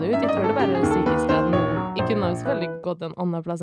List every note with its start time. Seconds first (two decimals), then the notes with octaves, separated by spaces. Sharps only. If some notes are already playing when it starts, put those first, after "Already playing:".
Already playing: G#1
0.13 F#2 E5
0.23 D5
0.29 D#5
0.36 G#1
0.44 A4
0.59 C#3 G4
0.75 G#4
0.83 D#2
0.91 A4
1.06 D#2 B4
1.29 D#2 C5
1.52 A#1 C#5
1.76 F#3
1.99 A#1 C5
2.22 A#1
2.45 E3 B4
2.61 B4